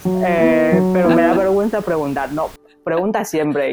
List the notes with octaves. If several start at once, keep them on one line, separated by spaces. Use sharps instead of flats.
F#3
B3 E4
F#3
B3 E4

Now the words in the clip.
eh, pero me da vergüenza preguntar. No, pregunta siempre.